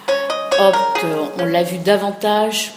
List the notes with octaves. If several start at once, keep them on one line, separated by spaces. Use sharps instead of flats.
C#4 C#5
D#5
C#3 C#5
A#4
C#3 G#4
C#4